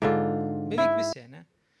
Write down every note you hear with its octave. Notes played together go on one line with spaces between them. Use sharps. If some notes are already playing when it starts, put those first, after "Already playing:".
G#2 D3 F4
E4